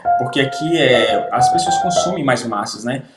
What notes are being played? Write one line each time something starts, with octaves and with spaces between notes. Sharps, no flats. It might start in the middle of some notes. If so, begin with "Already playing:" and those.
F5
E5
F5
F#5
F#5
G5
F5
E5